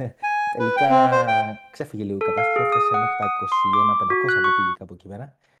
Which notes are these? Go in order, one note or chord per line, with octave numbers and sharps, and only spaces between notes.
G#5
B4
G5
C4
C5
G5
A4
F5
G#4
D#6
F#5
D#6
C6
D6
F#4
F#6
C#6